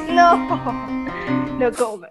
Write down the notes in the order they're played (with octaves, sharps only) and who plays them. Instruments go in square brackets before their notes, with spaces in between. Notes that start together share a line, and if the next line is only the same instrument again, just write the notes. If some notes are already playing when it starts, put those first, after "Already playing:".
Already playing: [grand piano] D#4 F4
[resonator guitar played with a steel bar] C4
C4
C3
C4
C4
F3
[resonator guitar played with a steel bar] C3 [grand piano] D4
[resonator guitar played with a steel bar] C3